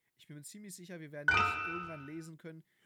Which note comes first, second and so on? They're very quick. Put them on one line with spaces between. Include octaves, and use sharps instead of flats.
F#6 D7 D#6 E7 E6